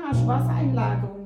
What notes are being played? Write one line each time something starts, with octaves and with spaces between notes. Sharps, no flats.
B1